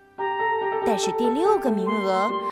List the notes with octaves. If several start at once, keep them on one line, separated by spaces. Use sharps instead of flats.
G4 A#5
A4
G4
A4
G4
A4
A4
G4
A3
A#3 C6
G3